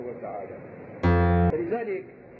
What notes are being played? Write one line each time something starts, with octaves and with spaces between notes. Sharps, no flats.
F2